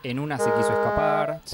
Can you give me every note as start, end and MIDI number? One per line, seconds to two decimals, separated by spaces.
0.39 1.22 56
0.39 0.85 70
0.95 1.33 76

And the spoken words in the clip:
En una se quiso escapar, Sí.